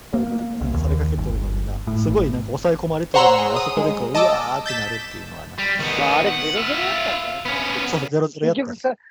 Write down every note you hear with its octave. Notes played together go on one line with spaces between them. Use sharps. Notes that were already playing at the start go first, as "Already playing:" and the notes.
A#3
C2
D#2
G1
A2
G#1
C5 C#5 F#5 A#5 C6 E6
G#4
D#6
G#3
D#5 A5 D6 E6
G6 A6 B6 E7
G3
D#3 B3
F#5
F4 E5
B3 C#4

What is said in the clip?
されかけとる。うん、されかけとるのにな、すごいなんか抑え込まれとるのに、あそこでこう、うわーってなるっていうのはな。まあ、あれ0-0やったんかな、あの時、ね。そうそう0-0やった結局さ、